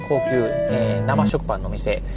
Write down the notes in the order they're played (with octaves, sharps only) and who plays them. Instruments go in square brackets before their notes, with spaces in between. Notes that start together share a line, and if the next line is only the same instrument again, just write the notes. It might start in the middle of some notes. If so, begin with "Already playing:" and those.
Already playing: [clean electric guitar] B4
[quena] E5
[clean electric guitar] E4
[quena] E5
D5
[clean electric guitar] A2 [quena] B4
[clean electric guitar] G#3 [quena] B4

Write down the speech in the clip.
高級、えー、生食パンのお店。